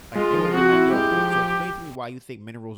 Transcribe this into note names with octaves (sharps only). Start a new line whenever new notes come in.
G#3 F4
F3
C4 F#4
E4
G#3 G4
F3